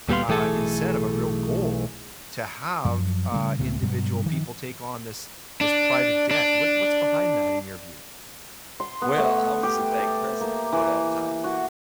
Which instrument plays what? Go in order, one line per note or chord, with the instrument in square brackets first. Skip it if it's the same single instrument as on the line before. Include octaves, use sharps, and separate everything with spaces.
[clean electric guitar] D2 A#2 G3 B3 F5 C6
B1 E3 A3 G#4 A4
[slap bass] F#2 F3
C#3 G3 A3
C#2 A2 A3 C4
G2 B2 F#3
D#3 F3
[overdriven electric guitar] D4
D4
[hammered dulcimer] C6
B3
A3
G4
A5
A#3
E3
F#4